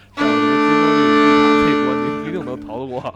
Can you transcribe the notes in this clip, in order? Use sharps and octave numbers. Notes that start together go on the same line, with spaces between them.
A3 D4